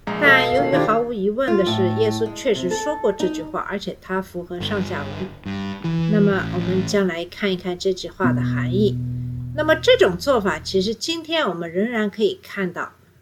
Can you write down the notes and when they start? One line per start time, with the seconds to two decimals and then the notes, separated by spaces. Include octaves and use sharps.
0.07 A#1 G#3 A#5
0.24 B2 A4 D#5 F5
0.40 C7
0.57 A#2 D#3
0.72 D#3 D4 E4 F4 G4 C5 G#6
1.48 F4
1.66 A2
2.26 G#3
2.55 C3
2.71 A4
3.20 D#4
4.60 G1
5.45 G2
5.84 E3
6.31 A1
8.24 E1 B2 B3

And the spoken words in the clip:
但由于毫无疑问的是，耶稣确实说过这句话，而且它符合上下文。那么，我们将来看一看这句话的含义。那么，这种做法其实今天我们仍然可以看到，